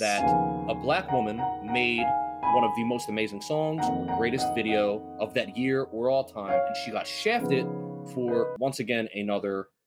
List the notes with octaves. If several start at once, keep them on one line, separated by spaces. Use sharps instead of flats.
D#2 C#3 F3 B3 F5 G#5
F#5 A#5
F#5 A#5
F#5 A#5
F5 G#5
G#5 B5
F2 D#3 A#3 D#4 F#5 A#5
F#5 A#5
D#5 F#5
D#5 F#5
C#5 F5
C#3 F3 B3 D#4
B4 D#5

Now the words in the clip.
that a black woman made one of the most amazing songs or greatest video of that year or all time, and she got shafted for once again another